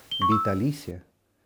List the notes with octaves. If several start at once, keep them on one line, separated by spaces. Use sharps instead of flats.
G7
C#6
E6